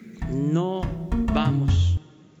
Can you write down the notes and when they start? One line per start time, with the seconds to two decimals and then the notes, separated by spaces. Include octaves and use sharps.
0.22 E3
0.83 E3
1.12 A#3
1.28 A3
1.45 C#3
1.68 F2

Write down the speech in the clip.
no vamos